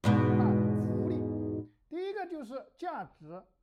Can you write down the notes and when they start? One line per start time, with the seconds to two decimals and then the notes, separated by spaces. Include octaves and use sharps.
0.04 E2 G#2 B2